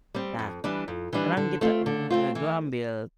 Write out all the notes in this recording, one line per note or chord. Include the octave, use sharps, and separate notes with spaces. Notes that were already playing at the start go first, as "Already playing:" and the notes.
G3 C4
F2
E3 G3 D4
F2
E3 G3 D4
D3
A3 C4 F4
D3
A3 C4 F4
E3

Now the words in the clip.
Nah sekarang kita uh, eh, gue ambil